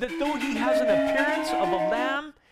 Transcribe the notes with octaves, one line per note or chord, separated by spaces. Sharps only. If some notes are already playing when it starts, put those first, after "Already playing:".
Already playing: C#5
E4
D4
D4
C#4 D5
D#5
C4 E5
C#4 D#5
E5
G5
D4 A5
E4 A#5
D#4
C6
E4 F#5
F#5
F4 F5
D#4 D#5
D4 G#5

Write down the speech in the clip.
that though he has an appearance of a lamb,